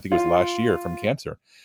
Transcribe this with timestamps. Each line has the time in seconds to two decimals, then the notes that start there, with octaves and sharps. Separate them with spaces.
0.12 F4